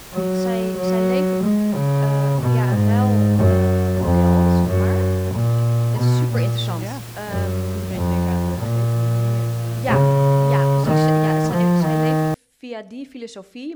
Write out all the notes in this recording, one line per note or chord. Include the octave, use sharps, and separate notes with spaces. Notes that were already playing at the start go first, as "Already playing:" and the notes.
F#3
F#3
G#3
C#3
B2
G#2
F#2
F2
F#2
A#2
B2
A#2
F#2
F2
A#2
C#3
D#3
F3
D#3